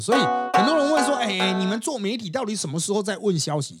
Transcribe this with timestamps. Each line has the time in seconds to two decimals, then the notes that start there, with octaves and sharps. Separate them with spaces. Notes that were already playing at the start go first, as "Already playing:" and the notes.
0.12 C#3 G#3 B3 F#4
0.54 B2 G#3 B3 F#4
0.97 B2 G#3 B3
1.40 B2 A3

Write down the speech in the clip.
所以很多人问说，哎，你们做媒体到底什么时候在问消息？